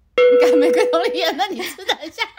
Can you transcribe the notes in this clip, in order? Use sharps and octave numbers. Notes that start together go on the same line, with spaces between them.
B4